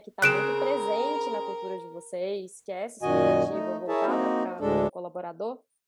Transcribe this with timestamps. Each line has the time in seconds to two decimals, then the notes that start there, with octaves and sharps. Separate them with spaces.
0.22 C#3 C4 A#4 F#6 D7 E7
3.02 F#2 A#2 D#3 F#4 D#5 G#5
3.51 A3 D#4
3.88 E4 G#4 A#4 C#5 E5 A5
4.06 A#3 C4 D#4 F#4
4.60 D2 A2 G#3 D4 A4